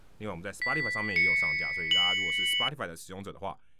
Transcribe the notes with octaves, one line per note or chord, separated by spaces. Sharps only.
B6
C#7
F#7